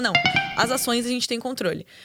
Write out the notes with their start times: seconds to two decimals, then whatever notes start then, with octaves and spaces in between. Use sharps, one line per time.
0.15 F5
0.26 F#5
0.36 G5